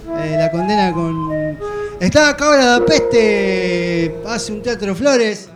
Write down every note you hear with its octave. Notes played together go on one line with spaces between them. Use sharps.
E4
E5
G#5
C6
D#5
G#4
F4 A#4 C5